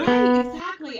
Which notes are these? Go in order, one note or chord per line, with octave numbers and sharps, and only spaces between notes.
B3